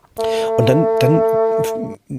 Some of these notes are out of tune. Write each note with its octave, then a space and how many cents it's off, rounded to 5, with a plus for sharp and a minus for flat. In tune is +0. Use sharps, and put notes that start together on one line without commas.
A3 +30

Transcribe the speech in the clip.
Und dann, dann,